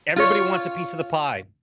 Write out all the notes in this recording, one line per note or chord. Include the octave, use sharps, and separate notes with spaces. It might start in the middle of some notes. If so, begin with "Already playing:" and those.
F4 C#5